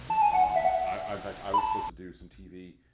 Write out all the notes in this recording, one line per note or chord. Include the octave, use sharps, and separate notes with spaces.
A5
G#5
F#5
E5
F#5
B5
A5